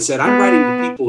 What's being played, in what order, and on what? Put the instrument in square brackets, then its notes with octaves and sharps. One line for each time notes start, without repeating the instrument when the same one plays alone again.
[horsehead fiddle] B3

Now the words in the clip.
said, I'm writing to people